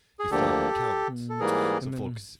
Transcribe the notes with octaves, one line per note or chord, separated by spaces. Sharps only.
G#4
D2 D3 F3 A#3 G4 A4
A4
G#2 E3 G3 A#3 G#4 A#4